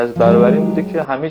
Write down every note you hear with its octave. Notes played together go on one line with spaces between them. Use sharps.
F3 F#3 G#3 G4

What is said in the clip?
از برابری این بوده که همه